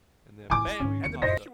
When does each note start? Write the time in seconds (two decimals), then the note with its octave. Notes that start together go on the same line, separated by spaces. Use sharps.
0.50 A2 E3 G#5 D6
0.67 E4
0.80 G#2 D#3 C#4
1.04 E2 D#3 C#7
1.22 F#2 A#2 C5 D#5 A#6